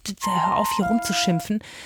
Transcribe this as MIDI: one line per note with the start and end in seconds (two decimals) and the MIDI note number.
0.23 0.80 81
0.23 0.80 82
0.23 0.80 84
0.81 1.41 64
0.81 1.41 77